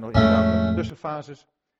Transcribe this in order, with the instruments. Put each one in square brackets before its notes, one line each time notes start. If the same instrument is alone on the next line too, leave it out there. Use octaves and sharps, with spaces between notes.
[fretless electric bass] F2 A2 G#3 [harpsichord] A3 C#4